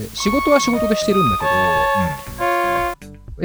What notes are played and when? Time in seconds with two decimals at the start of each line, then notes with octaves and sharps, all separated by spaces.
0.21 C#6
0.76 D#5
1.12 D#6
1.44 C#5 A5
2.40 F4 C#5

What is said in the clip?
で、仕事は仕事でしてるんだけど、うん。